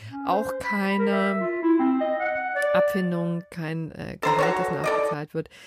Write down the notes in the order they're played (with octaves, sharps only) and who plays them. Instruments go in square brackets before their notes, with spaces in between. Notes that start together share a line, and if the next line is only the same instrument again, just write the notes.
[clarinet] C#4
C5
B5
A#4
E5
F4
E4
C4
D#5
F#5
D5
[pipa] A4 C5 A#5
F#4 A4 C#5
A4 D5 D#5